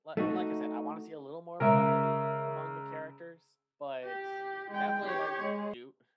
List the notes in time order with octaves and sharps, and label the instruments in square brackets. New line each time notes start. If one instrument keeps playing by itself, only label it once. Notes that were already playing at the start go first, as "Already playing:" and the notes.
[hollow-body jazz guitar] A3 D#4 F#4
[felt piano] C#3 G#3 [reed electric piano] A#4 E5 [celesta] A#5 E6 D7
[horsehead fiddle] G4
G#3 G5
G4 C#5
G#3